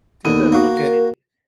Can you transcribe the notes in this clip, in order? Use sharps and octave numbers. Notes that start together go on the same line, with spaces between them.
D#2 D3 B3 D#4
A#3 F#4
A#4